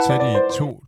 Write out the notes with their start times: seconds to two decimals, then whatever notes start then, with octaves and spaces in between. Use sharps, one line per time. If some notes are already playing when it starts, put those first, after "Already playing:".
Already playing: E4 B4 F#5 A5
0.10 D5
0.20 D5
0.35 C5
0.50 C5